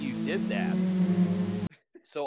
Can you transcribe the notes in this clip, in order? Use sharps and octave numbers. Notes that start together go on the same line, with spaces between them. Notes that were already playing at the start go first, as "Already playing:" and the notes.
Already playing: A2 E3
F#3
G#2 F3